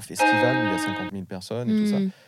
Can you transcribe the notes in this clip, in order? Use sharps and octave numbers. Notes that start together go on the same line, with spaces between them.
D#4 C5 G#5 A#5